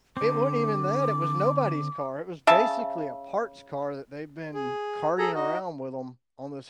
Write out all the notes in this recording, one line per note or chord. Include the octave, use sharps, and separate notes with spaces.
D3 C4 D6
C#3 E5 A5
G#4
G#4 A4 A#5
D#4 F#4 D#5